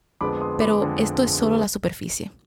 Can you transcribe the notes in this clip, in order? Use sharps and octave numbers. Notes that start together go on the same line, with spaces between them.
F2 D3 G#3 B3 B5 D6
C6 D#6
B5 D6
F2 D3 G#3 B3
D3 G#3 B3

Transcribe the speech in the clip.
Pero esto es solo la superficie.